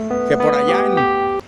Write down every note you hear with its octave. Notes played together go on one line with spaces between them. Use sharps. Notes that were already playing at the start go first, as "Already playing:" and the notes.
Already playing: A3
B3
B3
G4
G4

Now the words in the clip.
que por allá en